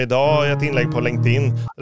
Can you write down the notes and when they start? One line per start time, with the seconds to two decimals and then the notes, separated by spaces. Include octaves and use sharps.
0.23 C#3
0.66 D#3
1.08 A#2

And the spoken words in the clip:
idag ett inlägg på LinkedIn